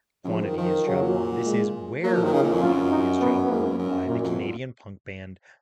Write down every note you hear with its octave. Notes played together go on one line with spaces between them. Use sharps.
F#2
G#2 F3
D#3
D#3 F3
C#3 F#3
A#2
G#3
F#3 A#3
F3
D#3
C#3 D#4
A#2
F2
F#2 F4
D#4
B3
G#2 A#3
F#2
F#2
F#2 A#2
F2